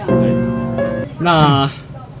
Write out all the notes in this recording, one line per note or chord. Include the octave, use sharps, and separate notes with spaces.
C2 A#2 F#3 C5
C#5